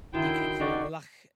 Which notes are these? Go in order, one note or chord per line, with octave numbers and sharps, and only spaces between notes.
D3 D#3 F#3 E4 G5 C6
D#4 F#4 D5 C#6